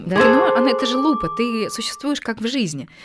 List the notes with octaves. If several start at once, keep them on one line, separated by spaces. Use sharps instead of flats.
G#4 A4 C5 C6 D6
D6